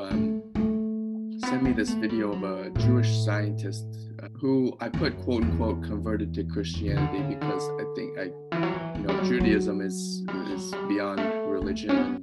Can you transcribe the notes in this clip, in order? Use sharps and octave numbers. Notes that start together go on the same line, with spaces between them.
A3
A3
B3
B3
A3
G3
F#3
A2
E2
F#2
E2
E2
C#3
D3
C#3
D3
E3
F#3
E3
E3
G3
F#3
F#3
G3
F#3
G3
A3
A3
C#4
B3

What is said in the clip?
um, sent me this video of a Jewish scientist uh, who I put quote unquote converted to Christianity because I think I, you know, Judaism is is beyond religion and